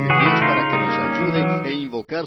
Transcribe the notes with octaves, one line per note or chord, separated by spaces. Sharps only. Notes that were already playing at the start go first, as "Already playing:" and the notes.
Already playing: C#3
E3 F#4 G#4
G4
A3 E4 F#4
C#3 D#4 F4
C#3
G3 D#4
A#3
C#4
E3
F#3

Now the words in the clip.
de Dios para que nos ayude e invocar